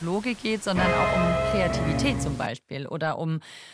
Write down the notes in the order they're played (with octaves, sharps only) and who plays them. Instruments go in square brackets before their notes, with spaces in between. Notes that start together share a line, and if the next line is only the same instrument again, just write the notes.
[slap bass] C2 F2 A2 [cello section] G#4 C5 D#5 [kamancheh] E5
[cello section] A#2 C#3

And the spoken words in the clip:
Logik geht, sondern auch um Kreativität zum Beispiel oder um